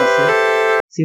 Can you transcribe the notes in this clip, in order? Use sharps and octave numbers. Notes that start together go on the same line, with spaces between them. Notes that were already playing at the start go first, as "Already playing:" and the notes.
Already playing: G4 B4 C5 E5
A4